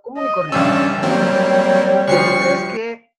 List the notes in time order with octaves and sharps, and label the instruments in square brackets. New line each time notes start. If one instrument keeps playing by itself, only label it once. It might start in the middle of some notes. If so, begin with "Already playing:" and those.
[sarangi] D#5
[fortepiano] A1 G2 E6 [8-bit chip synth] C#4 D4 [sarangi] A5
[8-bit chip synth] F#3 A#3 C4 [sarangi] G3 [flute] C#5
[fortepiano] D2 F3 [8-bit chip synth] C#6 C7 C#7